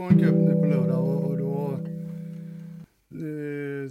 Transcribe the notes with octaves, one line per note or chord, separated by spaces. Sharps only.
E3 G3